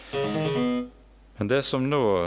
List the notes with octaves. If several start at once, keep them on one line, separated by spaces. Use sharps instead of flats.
C#3
G#2
D#3
C#3
B2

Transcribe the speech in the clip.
Men det som nå